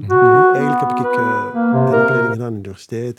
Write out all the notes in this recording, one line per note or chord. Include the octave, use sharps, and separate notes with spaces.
F#4
B3
B4
A#3
C3
A#4